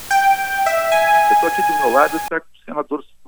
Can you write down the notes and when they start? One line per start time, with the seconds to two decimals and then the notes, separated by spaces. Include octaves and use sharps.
0.11 G5
0.66 E5
0.92 G#5